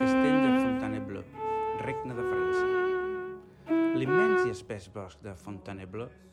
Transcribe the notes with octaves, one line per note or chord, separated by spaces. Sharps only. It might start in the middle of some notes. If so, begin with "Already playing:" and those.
Already playing: C4
A4
F#4
E4
F#4